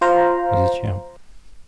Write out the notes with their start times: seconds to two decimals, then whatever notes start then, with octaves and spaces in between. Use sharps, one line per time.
0.01 F4 C5 F5 A#5